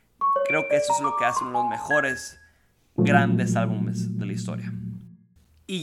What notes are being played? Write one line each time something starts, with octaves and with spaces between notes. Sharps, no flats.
C#6
C#5
D7
D5
A#5
D6
C#6
C6
G#5
A5
G#6
A#2 F3 F#3 A3